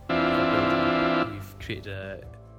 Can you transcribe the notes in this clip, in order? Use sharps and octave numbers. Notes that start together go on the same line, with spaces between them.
E3 C4 D4 E4 F4